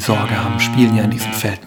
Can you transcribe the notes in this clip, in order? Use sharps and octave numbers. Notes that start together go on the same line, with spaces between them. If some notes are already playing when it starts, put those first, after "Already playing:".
C3
A#2
A2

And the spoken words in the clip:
Sorge haben, spielen ja in diesem Feld